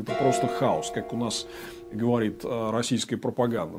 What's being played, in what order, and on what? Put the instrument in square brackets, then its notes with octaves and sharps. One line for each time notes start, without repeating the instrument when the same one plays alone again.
[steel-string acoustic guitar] F4 F#4 A#4 E5 F5 G5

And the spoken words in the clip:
это просто хаос, как у нас говорит э, российская пропаганда.